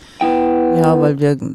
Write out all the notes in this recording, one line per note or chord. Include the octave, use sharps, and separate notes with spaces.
B3 E4 G5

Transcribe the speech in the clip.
Ja, weil wir